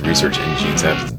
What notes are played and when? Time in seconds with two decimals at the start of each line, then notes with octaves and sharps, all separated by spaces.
0.04 C#2
0.32 F#4 G4
0.60 G#3 C4
0.74 F2 B3
0.89 F#4 F5